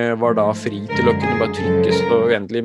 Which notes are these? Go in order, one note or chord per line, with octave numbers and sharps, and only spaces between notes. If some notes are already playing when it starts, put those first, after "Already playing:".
G#2 F3 A3
F#2 D3 F3 G#3 A#4
G#4
F#2 C#3 F3 G#3 A4
A#4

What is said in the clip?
var da fri til å kunne bare trykke så uendelig